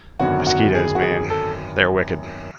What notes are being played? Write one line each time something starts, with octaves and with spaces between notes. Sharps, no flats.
G#1 F#2 D3 F#3 B3 F#4
F#4
G#4
F#4
G#4
A4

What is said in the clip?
Mosquitoes, man, they're wicked.